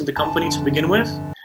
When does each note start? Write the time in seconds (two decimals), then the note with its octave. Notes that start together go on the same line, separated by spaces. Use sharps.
0.16 G1 A5
0.42 F2 D3
0.66 G1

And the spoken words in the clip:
in the company to begin with.